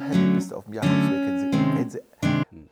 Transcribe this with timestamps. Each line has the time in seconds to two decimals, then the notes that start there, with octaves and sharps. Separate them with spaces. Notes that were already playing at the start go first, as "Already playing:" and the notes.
Already playing: C#4
0.12 D3 F#3 A3
0.82 D3 F#3 A3 C#4
1.52 C3 D#3 G#3 C4
2.22 C3 D#3 G#3 C4 D4